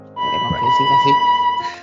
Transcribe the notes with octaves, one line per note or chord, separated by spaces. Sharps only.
B5
B5